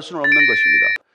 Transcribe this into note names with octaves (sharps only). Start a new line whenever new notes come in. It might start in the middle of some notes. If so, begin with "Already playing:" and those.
A6
D7
A#6